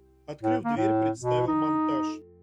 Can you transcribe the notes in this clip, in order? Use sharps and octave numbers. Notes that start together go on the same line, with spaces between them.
A2
A#3
A2
B2
D#4